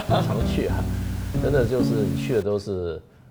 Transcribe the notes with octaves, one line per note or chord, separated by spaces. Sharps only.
A2 C3 E3
B1 E2 G3
A#1 F#2
F1 B1 G#2 C#3
C#3 A3 C#4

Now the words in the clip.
常去啊，真的就是你去的都是。